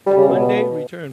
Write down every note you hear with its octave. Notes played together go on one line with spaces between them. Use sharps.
G3
C#3
B2